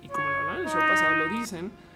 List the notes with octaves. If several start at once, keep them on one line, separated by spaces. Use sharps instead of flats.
C#5
D#4